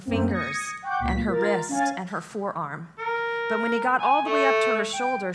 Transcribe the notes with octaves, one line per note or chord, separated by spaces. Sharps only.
F#2 A#3 C4
D#6 G#6 A#6 C#7
F#5 G5 C#6 D6 G6
C#2 A#2 B6
F4 A#4 A6
C#4 F5 G#5 A6
A#4
G#5
A3
G5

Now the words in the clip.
fingers and her wrist and her forearm. But when he got all the way up to her shoulder,